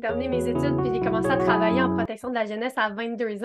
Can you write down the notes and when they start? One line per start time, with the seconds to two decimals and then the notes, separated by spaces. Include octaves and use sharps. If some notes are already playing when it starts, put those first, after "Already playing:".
0.09 E2 G#4 C#5
0.32 E2 F#4 B4
0.55 C#3 E4 G#4
0.78 B1 F#4
1.01 B1 E4
1.24 B2 G#4 C#5
1.40 F#4
1.47 F#3 E4 G#4
1.71 F#2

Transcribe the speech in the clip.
terminé mes études, puis j'ai commencé à travailler en protection de la jeunesse à 22